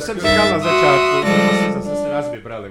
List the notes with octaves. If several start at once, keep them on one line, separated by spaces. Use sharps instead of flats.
G2 D#3 E5 A6
F#4 E5 C6 D#6
F3 G3 G#3 A4 D5 A#6
D4